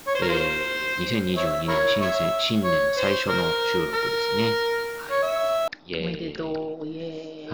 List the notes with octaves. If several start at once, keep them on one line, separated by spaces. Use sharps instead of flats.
C#5
C5
A#4
F4 C5
C#5 E5
E4 A#4 C#5
C#5 E5
C#5
C5
A#4
A#4
C#5
E5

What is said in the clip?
えー2022年新鮮新年最初の収録ですね。はい。イエーイおめでとう、イエーイ。